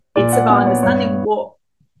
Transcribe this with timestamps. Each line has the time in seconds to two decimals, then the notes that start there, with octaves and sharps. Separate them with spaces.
0.16 A#2 D5
0.33 F#5
0.49 B3 F#5
0.67 C#5
0.83 G2 C#5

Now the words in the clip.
it's about understanding what